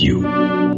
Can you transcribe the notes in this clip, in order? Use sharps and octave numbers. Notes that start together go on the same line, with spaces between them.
D4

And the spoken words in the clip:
you.